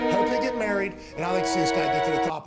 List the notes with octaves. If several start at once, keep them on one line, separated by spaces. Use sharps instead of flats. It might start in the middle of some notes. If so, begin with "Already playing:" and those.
Already playing: B3 D#4 A#4
E4 A#4 C#5 F#5